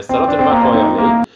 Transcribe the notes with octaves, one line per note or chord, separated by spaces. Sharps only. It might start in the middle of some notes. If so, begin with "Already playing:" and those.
C4
D4
C4
A#3
C4
D#4
A#3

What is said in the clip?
Tzarot ervá qual é a lei?